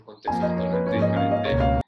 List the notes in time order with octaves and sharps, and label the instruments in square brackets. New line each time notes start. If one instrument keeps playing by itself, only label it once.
[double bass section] F2 F3 A#3 [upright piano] G#5
[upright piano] D#5
C#5
B4
[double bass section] G#2 F3 A#3 C#4 [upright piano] C#5
[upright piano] D#5
F5
D#5
[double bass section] C#2 B2 A#3 [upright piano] C#5
[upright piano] F5